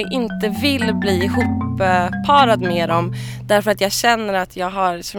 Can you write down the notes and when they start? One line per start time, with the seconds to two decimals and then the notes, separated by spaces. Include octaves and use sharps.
0.04 F#3
0.30 F#3
0.43 A3
0.55 F#2
0.81 F#3 B3
1.02 A3
1.08 F#2
1.21 B3
1.34 F#2
1.41 A3 C4
1.61 B2
1.87 G3
2.12 G3
2.39 B2 B3
2.66 G3
2.91 B2